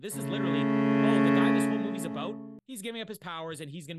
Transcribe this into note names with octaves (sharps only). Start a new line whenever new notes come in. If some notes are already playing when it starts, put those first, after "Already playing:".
C#3 A3